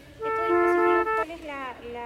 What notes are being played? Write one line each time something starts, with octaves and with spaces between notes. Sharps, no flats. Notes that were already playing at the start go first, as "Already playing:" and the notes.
A4
F4
A4
A4